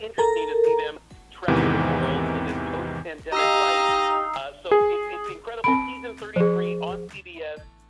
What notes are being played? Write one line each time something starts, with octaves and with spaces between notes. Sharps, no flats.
A4 A#4 A#5
E2 G#2 C3 D#3 E3
D#4 G4 D#5 F5 A#5 E6 C7
G#4
C4 B5 D7
F3 G#4 C5